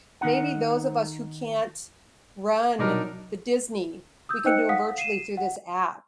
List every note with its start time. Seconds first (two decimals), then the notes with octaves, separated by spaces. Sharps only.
0.21 D#3 D#4 F#5
2.79 B2 F#3 D4 D#4 A#4
4.29 D#6 E6 G6
4.44 D#4 C5 D#5 G5 F#6 C#7
4.69 F5 F#5 D#6 B6
4.98 C7 D#7 E7
5.37 F#5